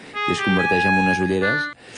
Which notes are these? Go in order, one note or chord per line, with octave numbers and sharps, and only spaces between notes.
G#4
G4
G#5
D4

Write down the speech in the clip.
i es converteix en unes ulleres